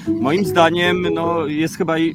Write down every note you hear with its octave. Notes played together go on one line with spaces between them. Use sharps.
G#2 E4
G#1 F#4
G#2 G#4
G#4
G#2 B4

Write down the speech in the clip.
moim zdaniem no, jest chyba